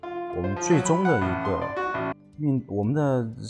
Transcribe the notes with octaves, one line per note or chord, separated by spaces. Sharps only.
F4
F4
C5
F3
F#3
B5
F#5
A1
C6
D5
F#4
A1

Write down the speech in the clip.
我们最终的一个运，我们的